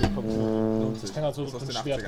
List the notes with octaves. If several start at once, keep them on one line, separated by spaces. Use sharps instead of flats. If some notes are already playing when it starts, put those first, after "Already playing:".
A2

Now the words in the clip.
nicht geguckt. lohnt sich. Kann halt so aus ein den Schwert 80ern.